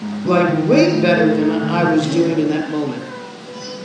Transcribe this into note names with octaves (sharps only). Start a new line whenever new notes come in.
G#2
E3
D#3
D#4
A2
A3
D#4
D#3
D#3
C#4
E3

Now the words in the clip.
like way better than I was doing in that moment.